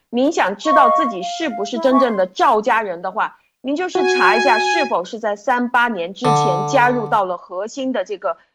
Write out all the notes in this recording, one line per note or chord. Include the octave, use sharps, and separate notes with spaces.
D#5 F5 C#6
F5
E4
E5 G#5 C#6 D6
C6
F#4 G#5
D3